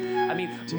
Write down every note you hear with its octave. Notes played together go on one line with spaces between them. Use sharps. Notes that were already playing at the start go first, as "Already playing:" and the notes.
Already playing: F#4
G#5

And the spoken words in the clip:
I mean, mm.